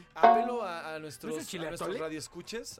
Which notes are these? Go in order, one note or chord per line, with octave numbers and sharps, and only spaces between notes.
A#3 F#4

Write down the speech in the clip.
apelo a, a nuestros, ¿No a nuestros radioescuchas,